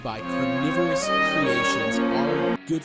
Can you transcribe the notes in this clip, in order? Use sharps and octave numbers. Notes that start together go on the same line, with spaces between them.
F3 C4 C#5
D#3 G3 C#4 D#5
C#5
F3 A#3 C#4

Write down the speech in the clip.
by Carnivorous Creations. Our good